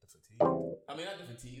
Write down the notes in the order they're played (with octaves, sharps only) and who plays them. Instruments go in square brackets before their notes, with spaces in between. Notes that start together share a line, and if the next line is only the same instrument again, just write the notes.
[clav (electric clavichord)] E2 C#3 E3 G3 C4 D5